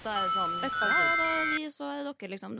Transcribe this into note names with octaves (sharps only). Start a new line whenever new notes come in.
E6
F#6
G6
C7
D7
C#7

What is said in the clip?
Da er det sånn Et par Ja, til. ja, da er vi, så er dere, liksom.